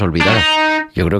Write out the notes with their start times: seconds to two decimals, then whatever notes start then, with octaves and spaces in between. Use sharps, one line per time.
0.21 D4
0.27 F#3
0.34 D#4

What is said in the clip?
olvidada. Yo creo